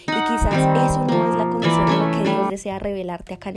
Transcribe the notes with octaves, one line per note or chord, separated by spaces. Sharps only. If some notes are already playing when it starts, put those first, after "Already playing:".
D#4 F#5
D#3 G3 C4
F3 A#3
E3 A#3 D5 E5
A3 C#4 E5
G3 A3 D4